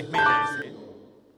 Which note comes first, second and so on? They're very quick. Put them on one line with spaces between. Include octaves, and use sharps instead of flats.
A5 G6 F#6 D6 A6